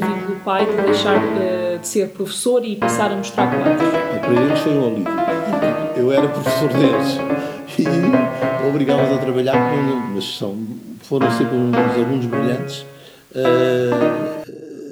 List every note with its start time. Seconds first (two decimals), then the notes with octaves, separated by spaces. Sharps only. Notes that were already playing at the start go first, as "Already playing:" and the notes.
0.02 F#3
0.59 A3
0.69 G#3
0.78 G3
0.87 G#2 G#3
1.08 G#3
1.15 A2 A3
2.82 A#2 A#3
3.38 B2 B3
3.52 C#3 C#4
3.66 D#3 D#4
3.80 E3 E4
3.94 E3 E4
4.23 C#4
4.36 D4
4.50 D#3 D#4
5.06 E4
5.18 F4
5.28 E3 E4
5.53 D4
5.62 D#3 D#4
6.17 D3 D4
6.46 C3 C4
6.74 C#4
6.84 C4
6.93 C#3 C#4
7.19 C#4
7.30 D3 D4
7.85 C#3 C#4
8.03 C#4
8.13 C3 C4
8.42 C3 C4
8.89 B3
8.98 C3 C4
9.53 B2 B3
11.21 A#2 A#3
11.73 A#3
11.77 B2 B3
12.33 C#3 C#4
13.45 E3 E4
13.92 D4
14.01 D#3 D#4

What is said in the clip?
vida do pai de deixar uh, de ser professor e passar a mostrar quadros? Olha, para eles foi um alívio. eu era professor deles e eu obrigava-os a trabalhar, mas são, foram sempre uns alunos brilhantes uh,